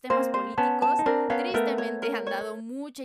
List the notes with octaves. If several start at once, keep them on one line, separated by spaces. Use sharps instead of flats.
A#3 C4 C5
C5
B3 C#4 A5
A5
D#4
C4 D4 A#4
B3 C#4 F5
A3 B3 A#4
C#5
A#4
C#5